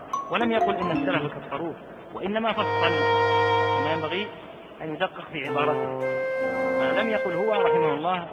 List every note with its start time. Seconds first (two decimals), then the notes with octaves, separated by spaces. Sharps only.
0.13 C#6
0.41 E4
0.57 F#4 A4 F5
0.78 B5 C6
0.92 D#3 C#4 E7
1.14 D3
2.58 G#2 A#4
5.45 C3 A4
6.01 C5
6.39 F#2 A#2 C4
7.54 A#4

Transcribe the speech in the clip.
ولم يقل إن السلف كفروه وإنما فصل كما ينبغي أن يدقق في عبارته. فلم يقل هو رحمه الله